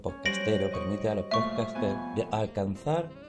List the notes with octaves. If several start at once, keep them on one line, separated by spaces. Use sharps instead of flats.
C#4
F#3 G3 C5 A#6 D7 F#7
D#5 C#6
A#2 A3 E5 F5 C#6
F2 B3 G#5